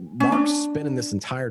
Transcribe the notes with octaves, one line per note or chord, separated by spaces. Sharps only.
C#4
D4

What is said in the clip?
Mark's spending this entire